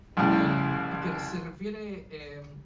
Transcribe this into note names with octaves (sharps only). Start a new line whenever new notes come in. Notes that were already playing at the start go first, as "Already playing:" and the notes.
C2 F2 A2 C#3 G3